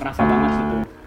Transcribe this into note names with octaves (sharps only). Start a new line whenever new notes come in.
D2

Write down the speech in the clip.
kerasa banget gitu